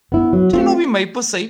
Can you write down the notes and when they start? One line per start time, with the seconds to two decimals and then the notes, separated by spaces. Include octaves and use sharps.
0.12 B3 E4
0.33 F#3
0.53 A3 C4 F4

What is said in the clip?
Tirei 9,5, passei.